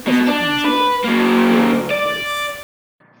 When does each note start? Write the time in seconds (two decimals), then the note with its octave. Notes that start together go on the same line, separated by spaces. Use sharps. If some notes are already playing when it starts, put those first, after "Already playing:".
0.07 B2
0.27 D4
0.65 B4
1.05 F#3 A#3
1.91 D5